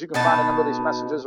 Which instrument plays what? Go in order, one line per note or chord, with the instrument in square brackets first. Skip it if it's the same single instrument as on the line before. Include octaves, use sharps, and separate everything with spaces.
[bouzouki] B2 D#4 A5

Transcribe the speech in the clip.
you can find a number of these messages